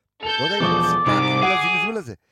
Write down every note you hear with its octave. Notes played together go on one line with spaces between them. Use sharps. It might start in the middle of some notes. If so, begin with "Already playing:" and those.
A4 G6 F7
E1 F3 D5 D#5 C#6
C2 G#2 D6
G#4 F#5